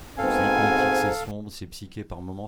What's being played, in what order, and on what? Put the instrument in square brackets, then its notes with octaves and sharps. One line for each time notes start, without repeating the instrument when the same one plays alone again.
[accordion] G#2 [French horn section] B2 B3 C4 [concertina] A4 F5 [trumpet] G#5